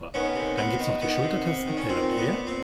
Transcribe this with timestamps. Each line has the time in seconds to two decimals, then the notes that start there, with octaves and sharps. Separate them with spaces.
0.14 D#3 B3 C#4
0.36 C3
0.58 C3 B3
0.79 D#3
1.01 D#3 B3
1.23 C3
1.46 C3
1.68 D#3
1.77 C#4
1.89 A#2 C4
2.11 A#2
2.18 B3
2.32 A#2
2.47 C4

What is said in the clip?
war. Dann gibt's noch die Schultertasten L und R.